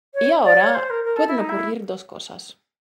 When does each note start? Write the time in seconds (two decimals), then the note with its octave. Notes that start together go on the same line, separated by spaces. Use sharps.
0.14 C#5
0.44 D5
0.60 C#5
0.74 C5
0.90 A#4
1.04 A#4
1.16 A4
1.27 E4
1.37 D#4
1.49 E4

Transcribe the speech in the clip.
y ahora pueden ocurrir dos cosas.